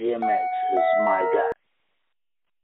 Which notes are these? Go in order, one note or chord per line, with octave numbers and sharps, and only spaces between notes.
F#5
E5
A#5
A#4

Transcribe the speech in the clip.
DMX is my guy.